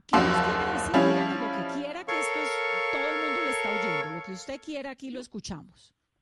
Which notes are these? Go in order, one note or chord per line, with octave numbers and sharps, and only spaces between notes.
F#1 D#2 F3 F#4 C6 E6
F3 G3 C#4 E4
A4 A#4 C#5 F5 C#6